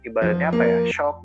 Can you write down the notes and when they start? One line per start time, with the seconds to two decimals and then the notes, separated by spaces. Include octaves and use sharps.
0.22 F3
0.53 A#3